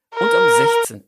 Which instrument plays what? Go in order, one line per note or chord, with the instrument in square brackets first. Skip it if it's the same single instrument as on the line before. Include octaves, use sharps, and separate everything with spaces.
[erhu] A#4